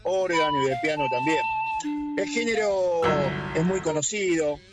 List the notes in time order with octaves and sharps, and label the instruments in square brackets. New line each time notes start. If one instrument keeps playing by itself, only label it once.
[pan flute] B5
F5
A5
D4
F5
[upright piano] G1 C2 F#3 E6
A#4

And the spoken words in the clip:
órgano y de piano también. El género es muy conocido,